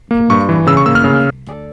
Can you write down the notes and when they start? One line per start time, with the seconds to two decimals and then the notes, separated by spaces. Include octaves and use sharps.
0.11 A#3
0.30 G2 C#6
0.49 E3
0.67 C#3 E6
0.77 C#6
0.86 A#3 E6
0.95 F6
1.04 C#3